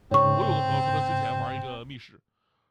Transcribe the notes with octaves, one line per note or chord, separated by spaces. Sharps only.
G#2 C#3 C4 C#5 C#6